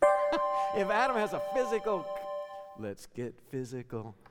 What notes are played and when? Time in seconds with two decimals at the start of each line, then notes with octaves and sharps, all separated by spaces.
0.02 D5 G5 C6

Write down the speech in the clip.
if Adam has a physical let's get physical,